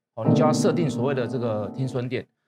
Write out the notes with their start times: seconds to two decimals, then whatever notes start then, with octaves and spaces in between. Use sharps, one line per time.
0.25 B2 D3 D#3 A3 A#3 C4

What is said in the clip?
哦，你就要设定所谓的这个停损点。